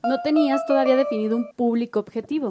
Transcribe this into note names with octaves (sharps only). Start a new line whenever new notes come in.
F5
E5
E5
D#5
D5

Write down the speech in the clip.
No tenías todavía definido un público objetivo.